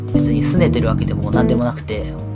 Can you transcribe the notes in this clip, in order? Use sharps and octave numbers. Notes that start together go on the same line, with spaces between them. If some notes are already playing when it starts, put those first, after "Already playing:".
D3 B3 D4
D#2 A#2 E3
F#1
E3 F3 A3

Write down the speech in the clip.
別に拗ねてるわけでも何でもなくて、